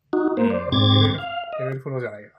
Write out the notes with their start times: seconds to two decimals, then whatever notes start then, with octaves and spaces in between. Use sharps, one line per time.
0.13 D#4 F#4
0.37 A#3 C5
0.50 C5 D5
0.72 G#2 C4 D6 G#6 A6
1.18 F5
1.53 D#5